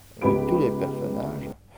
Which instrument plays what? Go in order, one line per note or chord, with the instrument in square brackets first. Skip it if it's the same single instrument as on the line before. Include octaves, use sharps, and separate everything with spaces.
[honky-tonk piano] C#2 B3 G4 B5 D7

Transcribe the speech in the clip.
et tous les personnages